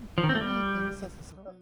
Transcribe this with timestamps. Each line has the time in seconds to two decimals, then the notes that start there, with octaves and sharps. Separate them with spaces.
0.18 F3
0.23 D#3
0.29 C4
0.35 A3
0.41 G3